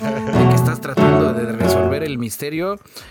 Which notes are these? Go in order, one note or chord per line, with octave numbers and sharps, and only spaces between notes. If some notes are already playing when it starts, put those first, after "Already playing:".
Already playing: A3
E2 B2 F#3
F#2 D3 F#3 A3
F#2 F#3